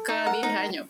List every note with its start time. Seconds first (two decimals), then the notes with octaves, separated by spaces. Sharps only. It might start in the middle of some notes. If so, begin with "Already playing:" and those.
Already playing: A4
0.08 D#4
0.26 A#4 F#5
0.43 D#4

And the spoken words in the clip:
cada 10 años?